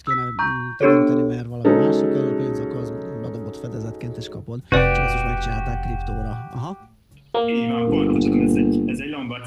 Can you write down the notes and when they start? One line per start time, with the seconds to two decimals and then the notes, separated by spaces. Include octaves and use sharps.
0.07 E6 B6
0.39 A#5 C#6 G6
0.81 B3 D4 G4 A4 C#5
1.65 C#3 F#3 G#3 C#4 D#4 A4
4.72 F1 C3 F#4 G4 B4 D5
7.34 A#3
7.87 G1